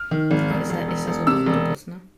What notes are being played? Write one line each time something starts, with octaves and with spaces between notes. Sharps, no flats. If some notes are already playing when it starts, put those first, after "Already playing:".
Already playing: F6
D#3
G#1
E1
E1
E1
E1
C3 E6
E1